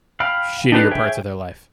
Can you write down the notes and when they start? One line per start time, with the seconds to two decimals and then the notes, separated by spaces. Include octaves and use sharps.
0.20 F5 G5 B5 F6
0.72 D4 D#4 G4 A4 B4
0.91 G#4 C#5 E5 G5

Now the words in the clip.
shittier parts of their life.